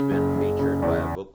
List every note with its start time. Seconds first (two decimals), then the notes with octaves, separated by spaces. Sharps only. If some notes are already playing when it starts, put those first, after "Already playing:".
Already playing: C#3
0.11 F#1
0.35 F#1
0.59 C#3
0.82 E2